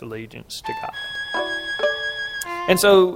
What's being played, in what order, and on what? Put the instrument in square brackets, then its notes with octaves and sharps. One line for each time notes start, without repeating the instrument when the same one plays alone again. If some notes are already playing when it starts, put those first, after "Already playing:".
[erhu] A5
G#6
[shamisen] E4 F#4 D5
A4 D5
[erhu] F4